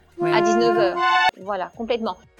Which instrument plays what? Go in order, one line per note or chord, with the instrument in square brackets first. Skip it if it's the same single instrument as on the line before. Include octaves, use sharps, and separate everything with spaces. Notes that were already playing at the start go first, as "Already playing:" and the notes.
[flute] F4
[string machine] F#5 A5 [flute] C6